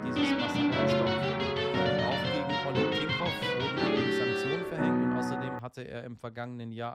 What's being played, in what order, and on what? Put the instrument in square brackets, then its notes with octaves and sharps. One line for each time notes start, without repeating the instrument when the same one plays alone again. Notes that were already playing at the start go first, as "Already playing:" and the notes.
Already playing: [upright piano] F#2 D#3 G#3 B3 D#4
[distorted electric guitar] D4
C#4
D4
D4
[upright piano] F#2 C#3 F#3 A3 C#4 [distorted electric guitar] E4
[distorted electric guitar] F4
F#4
G4
G#4
A4
[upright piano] F#2 D3 F#3 A#3 [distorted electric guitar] A#4
[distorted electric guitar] D5
D#5
D5
C5
A#4
[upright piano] G#2 D#3 G#3 C4 [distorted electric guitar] A4
[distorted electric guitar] A#4
C5
C#5
B4
A#4
[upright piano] A2 F#3 A3 D4 [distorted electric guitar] G4
[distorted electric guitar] G#4
G4
[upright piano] E2 B2 F#3 B3 D#4